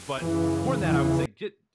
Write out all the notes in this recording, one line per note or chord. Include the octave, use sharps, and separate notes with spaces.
F#2 C#3 E3
E2 C#3 E3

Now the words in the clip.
But more than that, I would say get.